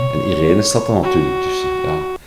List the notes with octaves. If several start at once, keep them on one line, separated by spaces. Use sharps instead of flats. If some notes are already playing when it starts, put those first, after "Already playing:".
Already playing: C#5
F#4